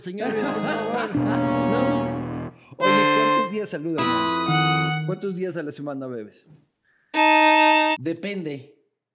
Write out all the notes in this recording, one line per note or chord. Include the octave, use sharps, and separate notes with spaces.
G#1 G#2 G#4
E1 G2 B2 A#3 C#4 D4
D3 C5
F2 E4 B4 D#6
D#3 F#5
D#4 A5